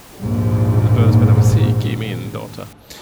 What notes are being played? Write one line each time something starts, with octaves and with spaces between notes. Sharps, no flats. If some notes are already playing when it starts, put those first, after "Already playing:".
A#1 D#2 G#2